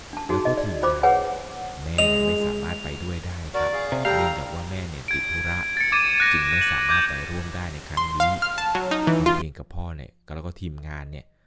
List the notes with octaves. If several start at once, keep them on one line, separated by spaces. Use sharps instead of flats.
D4 A5
D#4 F#4 G#4
D#5
D5
F4 C5 B5 D6
G#4 B4 C#5 F#5 G#5
G#3 D#5 F7
F#4 A#4 D5
G#4 F5
C3
G3 G4 A4 F5 G5 A#5
G#6 D7
A6 C#7
D6 G#6 A6 D#7 E7
F#6 A#6 D#7
F#7
D6 G6 G#6
C6
F5
F6
A5
F#3
D#4
E3
F4